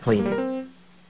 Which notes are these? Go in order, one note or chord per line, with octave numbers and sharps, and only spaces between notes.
A#3
G3
A#4
C4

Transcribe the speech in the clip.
clean you.